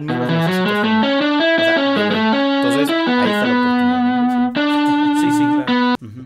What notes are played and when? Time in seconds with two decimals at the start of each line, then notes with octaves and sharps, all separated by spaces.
0.10 B2
0.29 E3
0.47 F#3
0.66 G#3
0.84 A3
1.03 C#4
1.21 D4
1.40 E4
1.59 E4
1.77 C#4
1.96 G#3
2.11 G#3
2.14 A3
2.32 C#4
2.89 E4
3.07 B3
3.27 G#3
3.45 B3
4.57 D4
5.68 B3